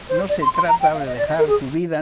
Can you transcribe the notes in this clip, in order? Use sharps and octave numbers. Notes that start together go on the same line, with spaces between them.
C5
D5
C6
C6
A#5
G5
F5
D#5
D5
D#5
A#4
G#4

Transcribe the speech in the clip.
no se trata de dejar tu vida